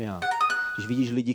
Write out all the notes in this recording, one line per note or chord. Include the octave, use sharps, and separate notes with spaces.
F#5
A#5
D#6
F#6